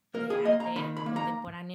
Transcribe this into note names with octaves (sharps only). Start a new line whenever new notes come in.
A#3 A#4
G#4
A#3 D#5
A#5
D#3 B5
B5
A#3
A#5